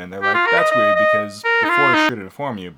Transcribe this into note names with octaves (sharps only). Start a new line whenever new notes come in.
G4
F4
A#4
D#5
D#5
D#5
A#4
D#4
F4
D#4